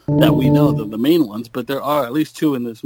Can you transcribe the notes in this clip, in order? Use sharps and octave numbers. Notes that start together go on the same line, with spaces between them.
D3
D#3
D3
D3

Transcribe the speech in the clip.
that we know, the the main ones, but there are at least two in this